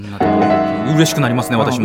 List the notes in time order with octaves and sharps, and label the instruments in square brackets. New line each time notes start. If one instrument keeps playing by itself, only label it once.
[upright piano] F#2 D#3 G#3 F#5
F#5
E5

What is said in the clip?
いろんなところで嬉しくなりますね私も。